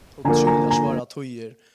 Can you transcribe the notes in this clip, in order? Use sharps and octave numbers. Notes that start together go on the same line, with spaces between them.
D3 F3 A#3 G#5 A#5
G#5 A#5
G#5 A#5